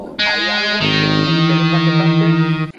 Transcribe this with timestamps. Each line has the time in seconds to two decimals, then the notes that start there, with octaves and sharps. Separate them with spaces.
0.20 G#3
0.80 G#1 D#3
1.28 E3